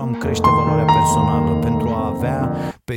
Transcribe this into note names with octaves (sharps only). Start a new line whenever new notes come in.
A#3
F1
D#3 C6
D#3
D#3 A#5
D#2
A#3
F1
A3
C4
D3
F2